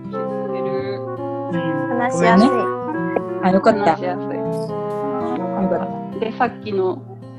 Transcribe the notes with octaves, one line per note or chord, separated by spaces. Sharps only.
C4 A4
G#4
G#4
C4 G4
C4
G4
F#4
C#4 F4
F4
C4 E4
C4
F#4
B3
D#4
F#3 E4
F4
E4
F4
E4
G3 D4
G#3 C#4
A3
G#3
C#4
C4
A#3
B3
F#3 A#3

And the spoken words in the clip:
知ってる。うん、話しやすい。あ、よかった。話しやすい。よかっ。たた。で、さっきの